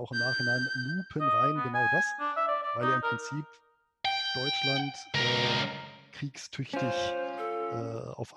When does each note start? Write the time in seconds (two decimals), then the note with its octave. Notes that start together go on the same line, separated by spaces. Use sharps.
0.14 G6
1.21 D#5
1.56 B3
1.74 G#5
2.20 D4
2.36 E5
2.48 D5
2.63 D5
2.82 D#4
3.03 A#4
4.05 G5
5.14 C#2 A#4
6.73 C#4 F4 C5
7.38 A4